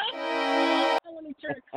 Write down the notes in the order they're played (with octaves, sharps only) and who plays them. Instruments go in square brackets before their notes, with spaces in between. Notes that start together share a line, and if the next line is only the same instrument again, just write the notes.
[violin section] C#4 E4 A#4 D#5 G5